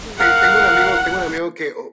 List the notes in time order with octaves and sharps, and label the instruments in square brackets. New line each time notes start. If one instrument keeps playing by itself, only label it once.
[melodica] A#4 F5 [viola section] F#5